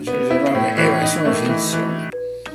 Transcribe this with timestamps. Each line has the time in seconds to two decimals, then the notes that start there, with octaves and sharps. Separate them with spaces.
0.07 B3
0.31 E4
0.55 A2
0.78 E3
1.02 D#4
1.25 A3
1.49 E3
1.73 E3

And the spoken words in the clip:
cioè, sono finzioni.